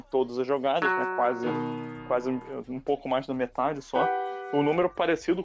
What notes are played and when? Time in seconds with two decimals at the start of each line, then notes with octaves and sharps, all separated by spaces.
0.82 F#3
1.43 B2 D#3
3.94 G4 B4 F#5 G5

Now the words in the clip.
todas as jogadas, né? Quase, quase um pouco mais da metade só. O número parecido